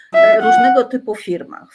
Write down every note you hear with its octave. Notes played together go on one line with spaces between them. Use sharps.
E5
F#5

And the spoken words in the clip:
e, różnego typu firmach.